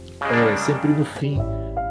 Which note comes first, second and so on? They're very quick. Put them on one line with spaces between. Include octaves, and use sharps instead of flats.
C#3 G#3 A#3 D4 G3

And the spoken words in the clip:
é, sempre no fim